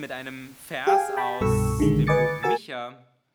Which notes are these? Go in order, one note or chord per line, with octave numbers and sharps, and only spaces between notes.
G4 G#4 F5 G5 G#5
G5 A5 B5
C2 G2 B2 A4 C#6 E6
A#1 D3 D#3 G#3
B4 D#5 G#5 D6 A6 C#7
F#4 A#4 G#5 E6 A6